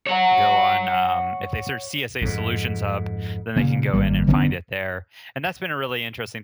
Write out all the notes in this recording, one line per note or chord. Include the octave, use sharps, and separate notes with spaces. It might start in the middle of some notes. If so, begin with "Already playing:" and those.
C#5 F#5
F2 G#2
A#2 C#3 A#3
G#1 G3 A#3
E1 D3 B3 C#4